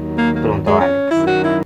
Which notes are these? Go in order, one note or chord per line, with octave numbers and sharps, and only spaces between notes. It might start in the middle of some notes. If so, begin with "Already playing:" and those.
Already playing: D#2 D#3 F#3
A#3
A#3
G#3
C#4
F#2 D#3 F#3 E4
F#4
E4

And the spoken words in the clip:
preguntó Alex.